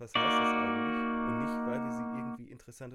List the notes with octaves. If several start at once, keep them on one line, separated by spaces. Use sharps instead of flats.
A#3 D#4 F#4 D5